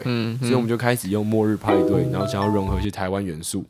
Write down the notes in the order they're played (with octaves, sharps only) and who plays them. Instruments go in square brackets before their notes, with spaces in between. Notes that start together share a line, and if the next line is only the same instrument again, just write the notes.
[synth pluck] D#4 E4 F#4 G4 B4 D#5
C3
E5
A5
C2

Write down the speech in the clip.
嗯，所以我们就开始用末日派对，然后想要融合一些台湾元素。